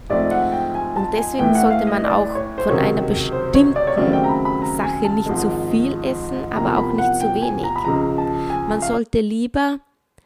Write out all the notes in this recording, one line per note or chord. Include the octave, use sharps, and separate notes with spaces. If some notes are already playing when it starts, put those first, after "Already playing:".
G#2 F3 A3 C4 D5
F#5
G5
G#5
A5
G#5
A2 E3 A3 G5
F#5
F5
D#5
D5
C#5
C5
C#2 C3 D#3 F#3 C#5
C5
C#5
D5
C#5
D#2 C#3 F#3 A3 C4 D5
G5
A#5
B5
B5
A#5
G#5
A5
G#1 G#2 F3 G#3
E2 C3 F3 A#3 A#5
B5
F#5
G5
G#5
A#5
B5
C#2 C#3 F3 A#5
A5
G#5
F5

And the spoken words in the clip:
Und deswegen sollte man auch von einer bestimmten Sache nicht zu viel essen, aber auch nicht zu wenig. Man sollte lieber